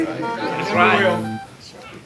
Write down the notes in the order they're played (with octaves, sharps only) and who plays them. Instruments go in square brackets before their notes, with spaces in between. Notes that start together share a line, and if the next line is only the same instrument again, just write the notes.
[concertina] A#3 A#4
C4 A4
[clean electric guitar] A2 [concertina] F#4 C5
[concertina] A4
G5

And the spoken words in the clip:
That's right.